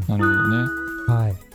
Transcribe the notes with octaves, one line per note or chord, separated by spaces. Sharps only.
E4 D#6 F#6